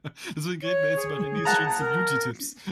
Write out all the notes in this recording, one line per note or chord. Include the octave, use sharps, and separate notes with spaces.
C#5
G#4
F#5 A5 A#5
A#4